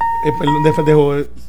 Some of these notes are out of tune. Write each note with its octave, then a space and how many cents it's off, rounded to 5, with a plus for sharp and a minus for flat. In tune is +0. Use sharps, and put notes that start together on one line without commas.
A#5 -20
A#5 +30